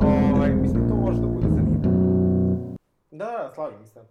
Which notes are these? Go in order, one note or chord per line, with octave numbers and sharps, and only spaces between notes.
E1 C2 G#3 C4
A#1 A#2
A1 D#2 G#2
F#2 B2